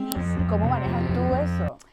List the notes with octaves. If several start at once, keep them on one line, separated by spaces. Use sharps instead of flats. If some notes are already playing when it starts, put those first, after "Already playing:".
Already playing: C4
F2
F2
C3
F2
F2
F2